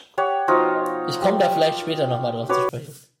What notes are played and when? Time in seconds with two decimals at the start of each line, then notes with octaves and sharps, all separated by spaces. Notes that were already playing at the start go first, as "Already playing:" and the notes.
0.18 G4 C#5 F#5
0.48 F3 D#4 F4 F#4
1.22 G4
2.49 F#4 B4 C#5 D6